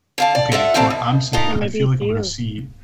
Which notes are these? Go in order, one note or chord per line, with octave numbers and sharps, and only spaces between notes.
D3 F5 A5
D5
F4 A4 E5 F#5
G2 E3 C4 A4 F5 A5
B2
D#4 F4 A4